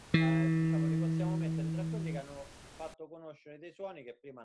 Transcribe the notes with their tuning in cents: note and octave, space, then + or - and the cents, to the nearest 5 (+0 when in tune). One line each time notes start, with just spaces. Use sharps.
E3 -30